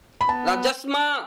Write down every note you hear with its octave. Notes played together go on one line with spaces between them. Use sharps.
B5
B3 A5